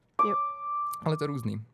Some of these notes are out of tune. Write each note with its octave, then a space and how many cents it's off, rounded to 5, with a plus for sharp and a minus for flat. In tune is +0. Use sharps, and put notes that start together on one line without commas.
D6 +0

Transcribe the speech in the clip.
Jo. Ale to je různý.